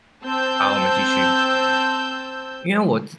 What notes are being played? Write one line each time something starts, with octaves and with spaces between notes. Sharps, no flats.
C4 A5 E6 G6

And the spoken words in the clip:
好，我们继续。因为我